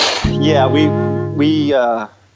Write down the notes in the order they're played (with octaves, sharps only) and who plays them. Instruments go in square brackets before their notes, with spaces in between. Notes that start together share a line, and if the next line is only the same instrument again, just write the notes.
[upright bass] G#2 [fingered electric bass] D3 [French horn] G#3 [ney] F4